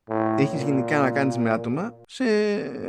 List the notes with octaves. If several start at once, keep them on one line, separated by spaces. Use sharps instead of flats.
A2
A#2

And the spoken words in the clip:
έχεις γενικά να κάνεις με άτομα σε,